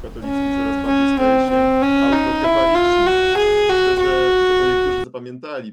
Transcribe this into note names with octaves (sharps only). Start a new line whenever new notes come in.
C#4
C#4
C4
C4
C#4
D#4
E4
F4
F#4
G#4
F#4
F#4